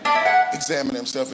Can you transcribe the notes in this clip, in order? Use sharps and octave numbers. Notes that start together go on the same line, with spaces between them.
D4
E4
F#5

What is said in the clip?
examine himself.